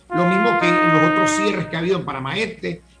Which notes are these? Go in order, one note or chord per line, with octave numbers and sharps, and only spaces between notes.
F4
D#4